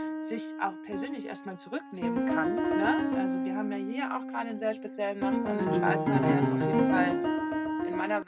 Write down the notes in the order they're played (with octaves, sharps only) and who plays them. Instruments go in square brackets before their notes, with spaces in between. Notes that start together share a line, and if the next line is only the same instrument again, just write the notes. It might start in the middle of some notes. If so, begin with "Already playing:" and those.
Already playing: [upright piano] D#4
C#4
A#3
C4
D#4
F4
D#4
F4
D#4
D#4
C#4
C4
C4
A#3
G#3
F#3
D#3
F3
D#3
C#3
C3
D#3
C#3
C3
D#3
A#3
C4
D#4
C#4
F4
D#4
D#4
D#4
D#4
F4
D#4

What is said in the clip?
sich auch persönlich erstmal zurücknehmen kann. Ne? Also wir haben ja hier auch gerade einen sehr speziellen Nachbarn, einen Schweizer, der ist auf jeden Fall in meiner